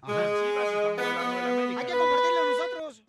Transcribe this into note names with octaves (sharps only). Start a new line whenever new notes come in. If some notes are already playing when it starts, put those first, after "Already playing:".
G#3
B3
B3
B4